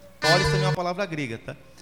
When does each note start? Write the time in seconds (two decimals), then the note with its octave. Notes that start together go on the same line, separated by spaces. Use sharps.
0.23 D3 D4
0.44 D3